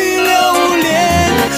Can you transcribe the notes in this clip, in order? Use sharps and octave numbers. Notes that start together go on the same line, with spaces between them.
F5 F6
D4 C5 D6
A#5
G3
E2
A#3 B3 G4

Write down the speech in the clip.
留恋、